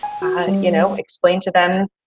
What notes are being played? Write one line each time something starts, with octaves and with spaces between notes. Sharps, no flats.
G#5
F#4
G3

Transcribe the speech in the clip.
uh, you know explain to them